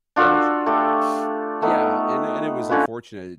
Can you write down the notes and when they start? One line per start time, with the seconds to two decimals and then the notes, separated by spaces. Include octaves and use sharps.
0.16 D4 F4 F#4 A4
0.66 A3 G4
1.62 A3 B3 D#4
2.69 D3 C#4 F4 B4